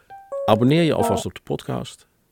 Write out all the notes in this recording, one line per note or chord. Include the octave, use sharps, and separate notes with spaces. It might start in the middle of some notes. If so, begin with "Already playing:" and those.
G5
C#5
A#3 E5 G5